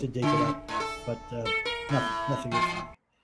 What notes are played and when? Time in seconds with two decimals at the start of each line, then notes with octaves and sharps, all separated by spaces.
0.22 C#3
0.68 G#2
0.80 A4
1.45 A4
1.65 A#4
1.89 A2
2.51 E3